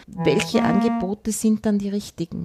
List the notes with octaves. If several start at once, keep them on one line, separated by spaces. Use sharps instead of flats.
E3
A#3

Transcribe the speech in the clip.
welche Angebote sind dann die richtigen.